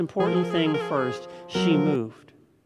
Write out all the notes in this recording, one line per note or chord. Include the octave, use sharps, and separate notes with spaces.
F3 G#4
A#4
G#4
A#4
G#4
A#4
G#4
A#4
G#4
A#4
G#4
F#3 A#4
F3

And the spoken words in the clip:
important thing first she moved.